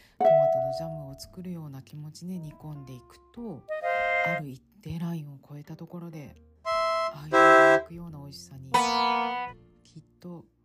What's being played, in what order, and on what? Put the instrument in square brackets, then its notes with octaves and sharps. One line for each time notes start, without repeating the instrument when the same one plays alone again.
[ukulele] E5 F#5
[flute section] D#5
C5 D#5 F5
[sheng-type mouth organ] E5 C6
E4 G4 C5 E5
[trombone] A#3 [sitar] B3 [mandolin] B5